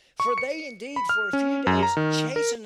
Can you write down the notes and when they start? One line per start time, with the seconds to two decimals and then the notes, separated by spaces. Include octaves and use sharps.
0.20 C#6
0.38 C#7
0.96 B5
1.09 F6
1.33 C#4
1.67 F#2
1.83 A#5
1.97 D#3
2.36 A#4